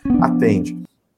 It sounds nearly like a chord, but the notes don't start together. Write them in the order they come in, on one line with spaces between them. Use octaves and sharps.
C#4 B3 D4 F3